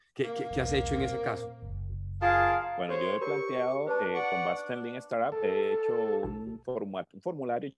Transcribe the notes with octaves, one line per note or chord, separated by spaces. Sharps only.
A#3
E1 B1
A#2 C4
F#1
F4 G#4 A#4 F5 A5
A4 C5 C#5
G4 A#4 C#5 C#6
D4 B4 A5
D5 F#5 C#6
D4
A4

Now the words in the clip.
¿Qué, qué, has hecho en ese caso? Bueno, yo he planteado, eh, con base en Lean Startup, he hecho un, un formulario